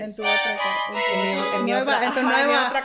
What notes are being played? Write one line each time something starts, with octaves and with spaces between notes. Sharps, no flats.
D5 F#5 G5 A#5 A6
D5 D#5 G#5 B5 C6
B4 E5 A#5 B5 C7 C#7
C#4 G#4 B4 D#6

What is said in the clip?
En, en tu otra carrera. En, tu En mi, otra- en mi nueva- otra, en tu ajá, en mi otra